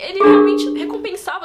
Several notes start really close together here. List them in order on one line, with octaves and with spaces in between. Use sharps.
G#4 D4 B4 G4 A#4